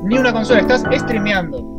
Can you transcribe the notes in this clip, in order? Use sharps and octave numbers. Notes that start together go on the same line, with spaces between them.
D2 D3 B3 D4 E6
F#2 F#3 A3 D4
A1 A2 E3 F#6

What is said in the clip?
ni una consola, estás streameando.